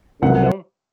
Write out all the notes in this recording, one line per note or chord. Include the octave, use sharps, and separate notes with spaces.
C2 C3 F#3 F#5